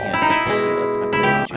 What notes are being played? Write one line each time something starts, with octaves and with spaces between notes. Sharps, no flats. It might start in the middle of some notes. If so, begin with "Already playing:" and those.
Already playing: B2 G4
E4
D#4
E4
B2 G#3
E4
G4